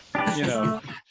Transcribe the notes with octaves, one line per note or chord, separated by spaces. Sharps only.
D4 G4 B4
A3